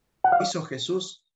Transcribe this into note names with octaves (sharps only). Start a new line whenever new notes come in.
F#5
F5